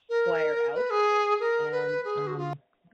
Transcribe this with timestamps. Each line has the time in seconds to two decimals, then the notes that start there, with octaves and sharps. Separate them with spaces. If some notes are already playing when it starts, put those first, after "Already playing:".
0.09 A#4
0.74 B4
0.90 G#4
1.39 A#4
1.71 B4
2.04 G#4
2.26 F#4
2.37 F4